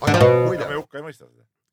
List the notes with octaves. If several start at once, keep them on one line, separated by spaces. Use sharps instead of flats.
D3
F3
B2